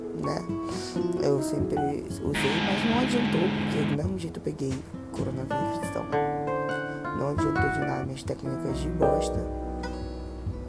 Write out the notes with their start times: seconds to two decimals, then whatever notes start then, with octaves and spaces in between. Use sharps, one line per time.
0.24 C#6
0.96 F3
1.17 F#4
1.38 D#4
1.59 F#3
1.77 F#5
2.35 G#2 D3
5.51 D4
5.83 D5
6.12 D3
6.47 C5
6.69 F#5
7.04 F4
7.38 E4
7.56 F#4
7.82 D5
9.02 G#4 A#4 B4 D5 D#5 G5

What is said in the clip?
né, eu sempre usei, mas não adiantou, porque do mesmo jeito eu peguei coronavírus, então não adiantou de nada minhas técnicas de bosta.